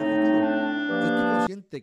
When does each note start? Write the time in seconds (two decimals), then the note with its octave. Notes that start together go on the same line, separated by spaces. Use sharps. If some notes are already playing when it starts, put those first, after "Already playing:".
Already playing: A2 A3 C4 D#4
0.41 D4
0.88 G2 F3 A#3